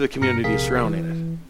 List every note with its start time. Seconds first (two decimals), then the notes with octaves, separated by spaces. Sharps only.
0.21 G2 B2 A#5 F6 A#6 C#7
0.44 A#1 C3 G#4 A#4 F5 B6
0.84 E3